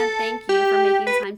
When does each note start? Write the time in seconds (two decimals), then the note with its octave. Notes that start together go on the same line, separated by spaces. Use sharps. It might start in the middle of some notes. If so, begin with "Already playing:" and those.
Already playing: A4
0.49 G4
1.07 B4